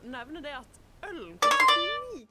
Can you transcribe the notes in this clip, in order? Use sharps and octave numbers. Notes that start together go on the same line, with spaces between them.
D5
C#5
C6
D5